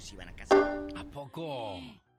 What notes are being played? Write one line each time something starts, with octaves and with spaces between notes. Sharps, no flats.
D4 G4